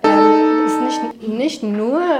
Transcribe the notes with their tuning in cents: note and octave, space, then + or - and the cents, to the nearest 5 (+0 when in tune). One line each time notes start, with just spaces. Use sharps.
D#4 +0 A4 +0 D5 +25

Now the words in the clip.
Ähm, es ist nicht, nicht nur